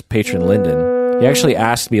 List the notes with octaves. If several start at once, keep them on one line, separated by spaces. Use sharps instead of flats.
B3